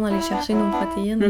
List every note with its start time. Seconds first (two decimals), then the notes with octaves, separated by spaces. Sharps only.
0.09 F#3 E4
0.30 B3 D4
0.51 F#3 E4
0.72 B3 D4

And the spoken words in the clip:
d'aller chercher nos protéines, mm-hmm.